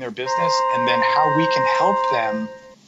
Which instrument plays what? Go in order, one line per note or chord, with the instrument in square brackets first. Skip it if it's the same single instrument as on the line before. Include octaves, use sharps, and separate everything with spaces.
[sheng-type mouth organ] C5 A#5